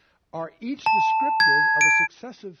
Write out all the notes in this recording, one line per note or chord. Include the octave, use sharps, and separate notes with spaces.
A5
G#6
D7